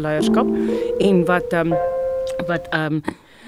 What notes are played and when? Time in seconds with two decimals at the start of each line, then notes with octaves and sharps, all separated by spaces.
0.18 A3 E4 F4 G4
0.68 A#4 B4
1.71 C5 F5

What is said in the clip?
leierskap en wat um wat um